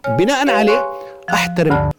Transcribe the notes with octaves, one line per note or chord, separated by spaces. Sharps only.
C#5 G#5 F6
G4 B4 C#5 F5
C#5 G#5 C6 C#6 F#6
F3 F5 F#6
D2 G2 D3 D5 A5